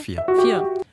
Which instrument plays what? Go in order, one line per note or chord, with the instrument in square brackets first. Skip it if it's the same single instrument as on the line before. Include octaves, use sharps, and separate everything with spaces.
[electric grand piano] E5
F#4
G4